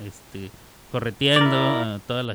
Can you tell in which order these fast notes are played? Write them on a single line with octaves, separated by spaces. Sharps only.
D5 A#4 E4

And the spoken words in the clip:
este, correteando a toda la